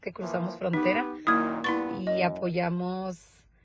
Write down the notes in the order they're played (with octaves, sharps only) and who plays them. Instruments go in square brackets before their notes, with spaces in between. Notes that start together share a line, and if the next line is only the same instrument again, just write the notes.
[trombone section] E3 F3 A#3
[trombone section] B3 G4 B4 [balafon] D#4
[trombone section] F#2 A#2 D#3 [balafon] A#3 E4 [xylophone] D#6 G#6
[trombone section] G2 A#2 B3 [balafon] E4 C6 C#6 [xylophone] A6
[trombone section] F#2 [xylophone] D#5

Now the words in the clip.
que cruzamos frontera y apoyamos